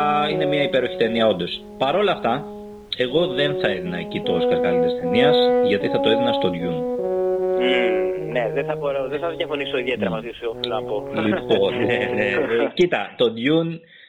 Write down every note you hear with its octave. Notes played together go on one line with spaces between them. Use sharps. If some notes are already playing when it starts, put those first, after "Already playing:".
Already playing: G#3
F#3
F#3
G#3
F#3
G#3
B3
B3
C#4
B3
F#3
F#3
D#3
C#3
B2
C#3
B2
B2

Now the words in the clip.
είναι μια υπέροχη ταινία, όντως. Παρ' όλα αυτά, εγώ δεν θα έδινα εκεί το Όσκαρ καλύτερης ταινίας, γιατί θα το έδινα στο Dune. Μμμ, ναι, δεν θα, μπορώ, δεν θα διαφωνήσω ιδιαίτερα μαζί σου, οφείλω να πω. Λοιπόν, ναι, ναι. Ε, Κοίτα, το Dune